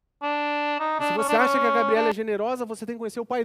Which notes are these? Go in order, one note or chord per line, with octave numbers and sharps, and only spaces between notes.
D4
D#4
D4
C#4
D4
C#4
D4